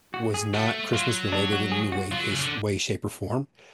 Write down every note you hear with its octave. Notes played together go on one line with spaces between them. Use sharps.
F#4
G#4
A3 F#4
F#3 F4
D4
F#4
G#4
F#4
F#3 F4
C#3
D3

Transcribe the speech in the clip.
was not Christmas related in any way, case, way, shape, or form.